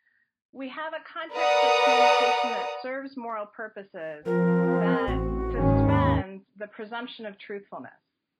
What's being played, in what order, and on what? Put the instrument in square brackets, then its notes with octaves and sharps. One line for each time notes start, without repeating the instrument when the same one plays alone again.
[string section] A#4 B4 D5 F#5 A#5 D#6
[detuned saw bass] F3 [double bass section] C4 [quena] A#4
[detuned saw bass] A1 [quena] F#4
[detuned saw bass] F#1 [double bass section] G#2 D#3 C#4
[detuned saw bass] D#2 [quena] B5